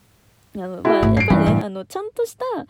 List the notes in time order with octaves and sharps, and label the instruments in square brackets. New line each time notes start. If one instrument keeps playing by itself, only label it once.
[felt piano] E4 F#4 G#4
[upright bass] G#1 A2
[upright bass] F#2 [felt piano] C7 D7
[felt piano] G2 E3 [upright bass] C#4
[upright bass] A2 D3